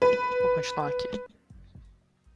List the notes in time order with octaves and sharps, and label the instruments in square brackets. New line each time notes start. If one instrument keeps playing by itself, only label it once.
[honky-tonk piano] B4